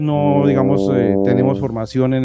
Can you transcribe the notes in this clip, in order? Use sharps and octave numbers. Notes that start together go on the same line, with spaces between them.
G2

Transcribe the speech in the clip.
no, digamos, eh, tenemos formación en